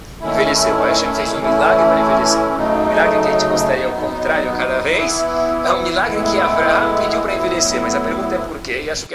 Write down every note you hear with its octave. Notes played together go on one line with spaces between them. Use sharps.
D#3 A3 C#4 E4
E3 A3 C#4 E4
C#3 F#3 A3 D#4
F#3 B3 D#4
E3 B3 E4
A2 G#3 B3 E4
A2 F#3 B3 E4